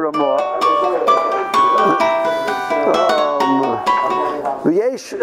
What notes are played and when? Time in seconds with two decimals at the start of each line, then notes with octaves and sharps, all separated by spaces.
0.14 D5
0.38 F#4
0.61 D5 C#6
0.84 F#4
1.07 E4 D6
1.32 G4
1.54 B4 C#6
1.78 G4
2.00 E4 A#5
2.25 B4
2.47 G4 F#5
2.70 E4
2.94 F#4 E5
3.09 F#5
3.18 C#5
3.40 F#4 A#5
3.63 F#4
3.86 C#5 B5
4.10 F#4